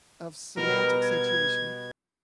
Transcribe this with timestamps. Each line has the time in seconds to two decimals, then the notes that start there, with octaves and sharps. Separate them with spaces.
0.57 B2 G3 A#4
1.04 G#6